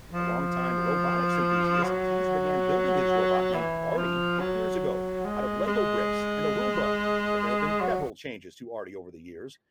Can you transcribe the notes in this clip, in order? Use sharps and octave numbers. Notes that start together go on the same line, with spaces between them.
F3
F#3
E3
F3
F#3
G#3
G#3
F#3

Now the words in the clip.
A longtime robotics enthusiast, Keys began building his robot named Artie eight years ago out of Lego bricks and a Roomba but there have been several changes to Artie over the years.